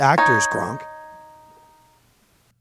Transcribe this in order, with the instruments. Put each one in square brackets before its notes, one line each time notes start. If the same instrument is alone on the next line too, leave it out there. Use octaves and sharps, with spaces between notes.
[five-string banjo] D#4 C#5